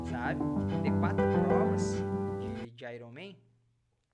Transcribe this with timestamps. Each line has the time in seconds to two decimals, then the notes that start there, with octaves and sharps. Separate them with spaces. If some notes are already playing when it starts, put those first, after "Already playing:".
Already playing: E2 B2
0.10 E2
0.25 D3
0.40 D3
0.56 G2
0.72 E3
0.87 G2
1.04 G2
1.18 G2 G4 B4
1.34 F3
1.50 A3 G4 B4
1.65 G2
1.82 G3
1.96 G3
2.12 G3
2.28 G3
2.43 A3